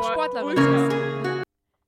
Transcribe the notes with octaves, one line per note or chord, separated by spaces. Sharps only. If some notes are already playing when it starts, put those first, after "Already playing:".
Already playing: F#3 B4
C#3 E3 A#3 C#4 A#4
G#4
F#4